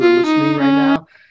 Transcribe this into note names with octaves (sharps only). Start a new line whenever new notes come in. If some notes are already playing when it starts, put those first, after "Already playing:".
Already playing: F4
D#4
C#4